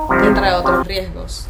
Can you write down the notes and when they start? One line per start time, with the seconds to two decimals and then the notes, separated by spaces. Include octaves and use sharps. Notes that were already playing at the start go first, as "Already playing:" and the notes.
Already playing: D#4
0.09 C2 C3 F3 C4
0.64 C3 F3 C4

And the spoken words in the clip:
te Em- trae otros riesgos.